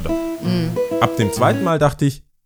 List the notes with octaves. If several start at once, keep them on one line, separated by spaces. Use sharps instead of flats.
E4
A#2
B4
E4
A#4
A2
C#4